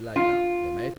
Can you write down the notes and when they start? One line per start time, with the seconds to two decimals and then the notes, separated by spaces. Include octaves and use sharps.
0.16 F4